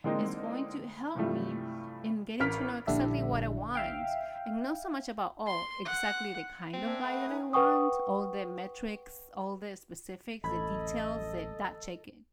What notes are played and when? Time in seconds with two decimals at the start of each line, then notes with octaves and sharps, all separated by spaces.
0.04 D3 E3 G#3 A#3 C4 D#4
1.15 G2 C3 E3 F3 G3 A3
2.40 A1 A#4 F6 B6
2.87 A#1 D3 G3 D4 E4 E5
3.75 E5 F5 G5
5.47 C6
5.86 F#5
6.74 A#3 C4
6.87 D4 C5 E5 G#5
7.03 A3 B4 F#5 G5 D#6
7.29 D#4
7.53 B4 F#5 G5 C#6 D#6
10.44 D1 A1 A4 D#5 B5 G#6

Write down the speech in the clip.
is going to help me in getting to know exactly what I want. And not so much about, oh, exactly the kind of guy that I want, all the metrics, all the specifics, the details, that that check,